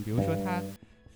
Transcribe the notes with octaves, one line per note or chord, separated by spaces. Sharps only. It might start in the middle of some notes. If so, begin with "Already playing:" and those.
G2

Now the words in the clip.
比如说他。